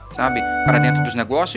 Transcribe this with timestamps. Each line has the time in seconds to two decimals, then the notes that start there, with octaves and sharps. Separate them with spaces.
0.18 B3 D4 F#5
0.66 D3